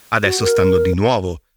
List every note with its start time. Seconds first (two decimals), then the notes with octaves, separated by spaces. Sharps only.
0.24 F#4
0.40 A#4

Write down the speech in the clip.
adesso stanno di nuovo